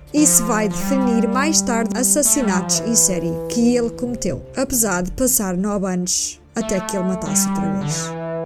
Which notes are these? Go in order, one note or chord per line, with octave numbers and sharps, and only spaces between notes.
F3
F3
G3
A3
G3
F3
E3
C3
B2
C3
D3
A3
G3
D3
E3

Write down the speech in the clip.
Isso vai definir mais tarde assassinatos em série que ele cometeu, apesar de passar 9 anos até que ele matasse outra vez.